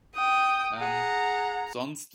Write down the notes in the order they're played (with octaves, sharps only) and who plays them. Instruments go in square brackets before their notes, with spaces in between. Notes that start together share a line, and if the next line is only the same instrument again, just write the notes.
[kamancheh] G5 D#6
[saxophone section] G#4 F#5 [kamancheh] A#5